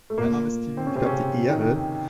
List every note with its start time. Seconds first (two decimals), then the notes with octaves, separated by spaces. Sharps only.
0.10 A3
0.18 A#2 A#3
0.77 C4
0.87 C#4
0.95 C3 C4
1.06 C#3 C#4
1.50 D#3 D#4